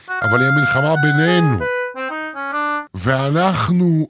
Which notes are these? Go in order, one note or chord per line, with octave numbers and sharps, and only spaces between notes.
F#4
F5
F#5
G#4
B4
C4
D#4
C#4
D4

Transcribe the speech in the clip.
אבל היא המלחמה בינינו. ואנחנו